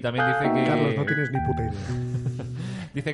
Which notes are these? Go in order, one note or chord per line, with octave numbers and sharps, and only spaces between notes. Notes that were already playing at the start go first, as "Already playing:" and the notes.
A4 F5 G#5 D#6 F#6 G6
A#3 B3 D#4 F#4 E5 G5
F#6 G#6 B6
D#2 G5
B2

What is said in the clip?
también dice que... Carlos, no tienes ni puta idea. Dice